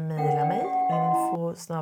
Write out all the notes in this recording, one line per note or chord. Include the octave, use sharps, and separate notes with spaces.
C#4 A#4 F#5 G5
D5 G5
G4 F#5
D#5 F5 F#5 C6
E4 A#5